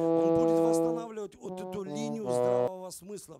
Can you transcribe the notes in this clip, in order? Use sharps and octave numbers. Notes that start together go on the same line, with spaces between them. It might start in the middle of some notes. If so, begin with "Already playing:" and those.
Already playing: E3
F#3
D3
B2